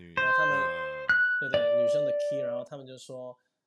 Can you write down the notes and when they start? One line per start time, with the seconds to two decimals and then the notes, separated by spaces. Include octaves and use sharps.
0.17 C5
1.09 F#6
1.54 D5